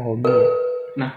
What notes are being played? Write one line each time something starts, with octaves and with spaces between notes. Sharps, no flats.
A#4 B4